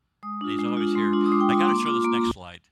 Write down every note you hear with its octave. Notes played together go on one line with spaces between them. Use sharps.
G#3 D#6
D4 F4
G#3
D4 F4
G#3 C6
D4 F4
D#6
G#3 D6
G5
D4 F4 D6
C6
A#3 D6
F4 D6
A#3